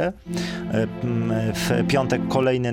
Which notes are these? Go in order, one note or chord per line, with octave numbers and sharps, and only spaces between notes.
A2 F3 E4
C4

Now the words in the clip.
E, w piątek kolejny